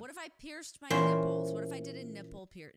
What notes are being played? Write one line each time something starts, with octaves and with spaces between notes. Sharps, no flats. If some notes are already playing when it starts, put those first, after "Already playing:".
A#2 E3 C#4 C5 G5